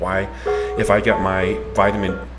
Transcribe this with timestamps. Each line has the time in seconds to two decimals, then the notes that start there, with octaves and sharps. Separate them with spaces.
0.13 E4
0.46 G#4 B4 F#5 C#6
0.77 A4
1.10 D5 A5 C#6
1.42 A4
1.76 D5 A5 C#6
2.09 B4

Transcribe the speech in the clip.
Why, if I get my vitamin